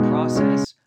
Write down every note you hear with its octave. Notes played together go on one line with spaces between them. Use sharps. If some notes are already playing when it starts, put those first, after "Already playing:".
Already playing: B2 G#3 D#4 F#4
C#3 G#3 C#4